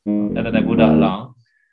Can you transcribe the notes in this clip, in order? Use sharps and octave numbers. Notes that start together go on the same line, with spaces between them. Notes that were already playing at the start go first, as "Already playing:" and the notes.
G#2
F1
D1
D#2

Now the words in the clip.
At the time, Buddha alone,